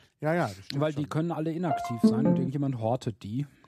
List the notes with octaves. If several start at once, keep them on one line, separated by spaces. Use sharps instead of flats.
F5
C6
A3
F3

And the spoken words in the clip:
Ja, ja. Weil schon. die können alle inaktiv sein und irgendjemand hortet die.